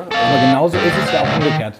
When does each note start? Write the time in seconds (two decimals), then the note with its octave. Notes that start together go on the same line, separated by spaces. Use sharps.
0.11 A4 F5
0.73 G2 G3
0.91 D2
1.06 C5 F#5
1.24 C#2 A2
1.41 D#3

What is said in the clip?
also, Aber genauso ist es ja auch umgekehrt.